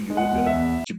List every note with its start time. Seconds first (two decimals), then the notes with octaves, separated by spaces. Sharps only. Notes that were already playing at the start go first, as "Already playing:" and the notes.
0.10 G#3
0.17 F#5
0.31 E2
0.46 E5
0.53 E2